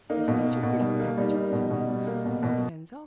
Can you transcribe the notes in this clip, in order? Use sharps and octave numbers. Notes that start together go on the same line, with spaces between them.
A#3 D#4
B2
A#3
B2
G3 D#4
A#3
G3 D#4
G3
B2
B2
G3
A#3
B2
B2